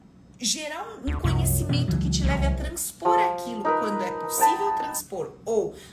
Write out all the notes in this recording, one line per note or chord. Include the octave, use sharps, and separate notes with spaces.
D2
C2 F#2 F3
B2 E3 C#4
C#2 E3 F#3
C2
F3
D#4 A#4 B4
F#5 G5 A5 B5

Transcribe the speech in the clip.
gerar um, conhecimento que te leve a transpor aquilo quando é possível transpor ou